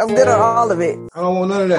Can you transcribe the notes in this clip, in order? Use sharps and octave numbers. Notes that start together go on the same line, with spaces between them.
G#3
F3
G#2
A#2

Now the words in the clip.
I'm good on all of it. I don't want none of that.